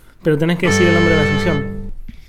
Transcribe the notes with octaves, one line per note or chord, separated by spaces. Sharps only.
G2 A4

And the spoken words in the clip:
Pero tenés que decir el nombre de la sección.